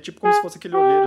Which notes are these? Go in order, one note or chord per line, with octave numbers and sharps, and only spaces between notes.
G#4
G4